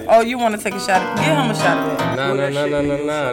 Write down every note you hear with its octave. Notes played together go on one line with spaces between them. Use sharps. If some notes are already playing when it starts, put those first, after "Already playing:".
B3
A#3 D4 B4 C5
D#3 G3 G#3 A#3 C#4
C4 C#4 E4 F4 G4 D#5
A#2 E3 F3 D#4 A4 D5